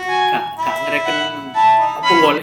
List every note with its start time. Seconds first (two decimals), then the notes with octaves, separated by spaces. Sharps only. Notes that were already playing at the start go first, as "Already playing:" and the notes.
Already playing: F#4
0.09 G#5
0.58 E4
1.06 F#5
1.55 E4 A5
1.80 D#4
2.04 C#4 B5
2.21 G#3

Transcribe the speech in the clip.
gak gak ngereken apa golek